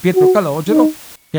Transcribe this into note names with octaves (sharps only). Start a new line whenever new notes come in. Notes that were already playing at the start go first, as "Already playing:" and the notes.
F#4
D#4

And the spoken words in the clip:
Pietro Calogero, che